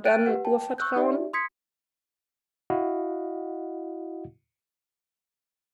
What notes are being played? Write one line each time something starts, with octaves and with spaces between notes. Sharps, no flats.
G5 F#6 A6 D7 D#7
G4 B4 F#5
G5 A5
C#6 E6 F#6 G6
D#4 G4 D5 E5
C6 D#6 G#6 B6 C#7
E4 F#4 D#5 F5 F#5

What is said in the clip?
Dann Urvertrauen.